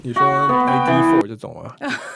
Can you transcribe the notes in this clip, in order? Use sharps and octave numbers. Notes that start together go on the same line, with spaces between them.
F#4
B3
G5
E3